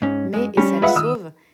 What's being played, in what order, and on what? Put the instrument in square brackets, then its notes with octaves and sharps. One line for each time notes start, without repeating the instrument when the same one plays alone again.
[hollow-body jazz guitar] G#2 C#4
F#2 G#3
[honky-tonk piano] G3 [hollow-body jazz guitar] C#4
[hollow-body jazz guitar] G#3 B4 F#5 [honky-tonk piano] F4 E5 B5
[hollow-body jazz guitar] D#3 [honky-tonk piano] D#6 E6